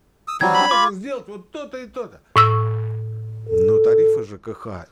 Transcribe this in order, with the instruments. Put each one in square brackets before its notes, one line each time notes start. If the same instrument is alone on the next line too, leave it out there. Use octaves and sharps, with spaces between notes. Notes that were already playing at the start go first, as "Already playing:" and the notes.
[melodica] D#6 E6
[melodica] F#3 G3 C4 [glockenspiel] G#6
[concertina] B5
[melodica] F4 [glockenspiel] D6
[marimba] A2 C#6 E6
[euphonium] A4